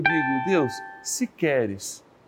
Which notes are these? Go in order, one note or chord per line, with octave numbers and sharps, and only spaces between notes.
G5 A5